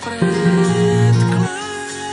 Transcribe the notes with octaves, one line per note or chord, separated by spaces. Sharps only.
F3 G4
G#4
F3 G4
G4
A#2 G#4
A#2
F3 A#4